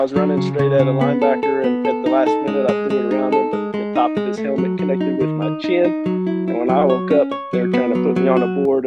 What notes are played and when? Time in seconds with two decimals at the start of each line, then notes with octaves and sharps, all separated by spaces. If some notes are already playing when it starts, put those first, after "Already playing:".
0.16 F#3
0.37 C#3
0.59 C#3
0.79 C#3
1.01 B3
1.22 A4
1.43 A4
1.64 B3
1.85 A4
2.06 D#4
2.26 A4
2.48 G#3
2.69 G#3
2.90 G#3
3.11 D#4
3.32 A4
3.53 G#3
3.74 G#3
3.96 D#4
4.17 G#3
4.38 A3
4.58 F#3
4.79 F#3
5.01 D#4
5.21 D#3
5.42 D#4
5.64 D#4
5.85 D#4
6.06 F#3
6.27 E4
6.48 E4
6.69 F#3
6.90 C#5
7.11 C#4
7.31 C#5
7.53 F#3
7.74 B3
7.95 F#3
8.16 F#3
8.37 F#4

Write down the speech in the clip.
was running straight at a linebacker, and at the last minute, I threw it around him, but the top of his helmet connected with my chin. And when I woke up, they were trying to put me on a board,